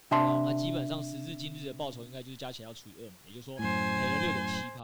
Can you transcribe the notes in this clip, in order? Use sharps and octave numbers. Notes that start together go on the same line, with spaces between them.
C3 D4 E5 A5 C6
F#2 A2 C5 G#5